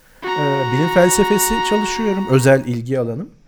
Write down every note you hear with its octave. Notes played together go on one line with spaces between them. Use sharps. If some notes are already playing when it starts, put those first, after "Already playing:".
F#4 A#5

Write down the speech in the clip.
Ee, bilim felsefesi çalışıyorum. Özel ilgi alanım.